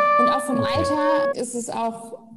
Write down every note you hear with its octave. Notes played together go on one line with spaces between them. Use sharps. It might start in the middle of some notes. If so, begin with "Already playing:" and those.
Already playing: D5
C#5
C#5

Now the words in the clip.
Und auch vom okay. Alter ist es auch,